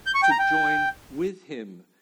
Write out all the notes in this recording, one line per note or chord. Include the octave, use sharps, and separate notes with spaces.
G6
C#6
G5
A#5
G5